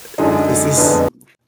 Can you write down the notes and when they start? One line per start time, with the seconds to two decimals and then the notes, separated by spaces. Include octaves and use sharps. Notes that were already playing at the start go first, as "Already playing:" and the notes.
0.18 F#2 D3 G#3 D#4
0.77 F2 D3 G#3 B3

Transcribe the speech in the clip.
es ist